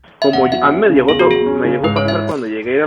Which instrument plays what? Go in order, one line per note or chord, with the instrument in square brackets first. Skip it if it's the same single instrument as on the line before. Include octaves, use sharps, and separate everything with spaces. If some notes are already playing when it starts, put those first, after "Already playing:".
[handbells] E5
[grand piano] E2 [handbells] F#5
[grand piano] F#3 [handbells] E5
[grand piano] C#4
C#3
[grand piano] E2 [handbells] G#4
[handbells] F#4
[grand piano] F#3 [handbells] G#4
[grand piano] C#4
C#3
[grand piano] G#2 [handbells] B4
[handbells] C#5
[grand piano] E4
[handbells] E5